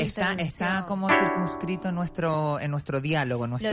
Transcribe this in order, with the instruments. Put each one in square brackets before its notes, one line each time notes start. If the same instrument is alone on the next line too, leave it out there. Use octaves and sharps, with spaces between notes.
[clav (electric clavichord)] D4 E4 F#4 G4 C#5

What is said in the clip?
Intención. está como circunscrito en nuestro, en nuestro diálogo, en nuestro...